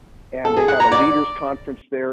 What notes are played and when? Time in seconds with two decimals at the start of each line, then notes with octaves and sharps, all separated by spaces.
0.45 A4
0.57 G#4
0.68 F#5
0.80 A#5
0.92 D5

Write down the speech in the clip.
and they had a leaders conference there.